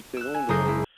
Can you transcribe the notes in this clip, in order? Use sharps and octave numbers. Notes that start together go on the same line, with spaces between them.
E6 F#6
G#5
F#1 A#5 D#6 G6 C7
G#3 C4 E4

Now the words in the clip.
de saison de